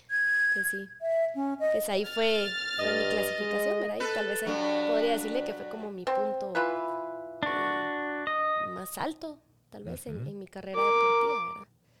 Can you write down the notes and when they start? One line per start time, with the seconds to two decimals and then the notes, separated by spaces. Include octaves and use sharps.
0.10 G#6
1.01 E5
1.35 C#4
1.60 D#5
2.04 F6 A6
2.79 G2 D#5
3.39 G#3
4.00 A4 B4
4.46 G2 F#3 D4
6.07 C4
6.55 E3 F4 B4
7.43 D4 F#4
8.27 D#5
10.76 A#4 D6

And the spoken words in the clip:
Entonces sí, pues ahí fue, fue mi clasificación, ¿verdad? Y tal vez ahí podría decirle que fue como mi punto eh, más alto, tal vez, en, mi carrera deportiva, ¿verdad?